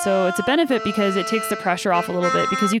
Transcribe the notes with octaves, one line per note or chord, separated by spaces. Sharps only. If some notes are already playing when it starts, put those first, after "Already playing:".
Already playing: F4
A3
A3
C4
C4
C4